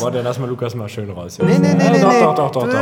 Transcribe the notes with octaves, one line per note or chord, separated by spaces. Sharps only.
E3 F#3 F#4 A#4
F#4 A4 F#5 D6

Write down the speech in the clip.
Auch. Warte, lass mal Lukas mal schön raus. Jungs. Nee, nee, nee, ja, nee, doch, nee. Doch, doch, doch, Du doch.